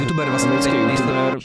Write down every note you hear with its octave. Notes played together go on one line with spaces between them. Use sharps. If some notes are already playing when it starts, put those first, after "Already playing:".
Already playing: C5
D#3 G3 A#3 C#4
C3 G3 C4 F4 G#4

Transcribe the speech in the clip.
youtuber, vlastně Americký youtuber.